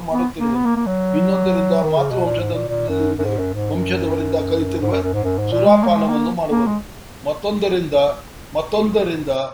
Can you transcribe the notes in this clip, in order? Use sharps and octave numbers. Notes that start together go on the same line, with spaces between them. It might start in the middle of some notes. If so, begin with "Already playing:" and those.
B3
A#3
B3
A#3
A#3
F#3
D#3
C#3
B2
A#2
G#2
A#2
A#2
F#2
F#2
G#2
F#2
G#2
F#2
G#2
F#2
F#2
G#2
F#2
G#2
A#2
G#3
A#3
G#3
A#3
A#3
G#3